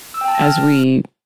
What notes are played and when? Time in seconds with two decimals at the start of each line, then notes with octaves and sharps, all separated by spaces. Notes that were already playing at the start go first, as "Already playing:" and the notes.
0.14 E6
0.21 G5
0.28 A5
0.35 A#6
0.42 F6